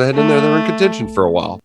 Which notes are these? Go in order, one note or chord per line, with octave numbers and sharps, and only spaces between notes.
A3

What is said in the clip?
I had in there that were in contention for a while,